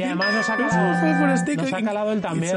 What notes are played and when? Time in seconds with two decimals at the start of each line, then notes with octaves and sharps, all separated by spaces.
0.22 B3 C#5 D6 A6
0.72 F3 B3 G5